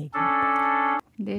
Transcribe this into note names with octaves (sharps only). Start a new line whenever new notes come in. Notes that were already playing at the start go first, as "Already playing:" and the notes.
C#4 D4 A4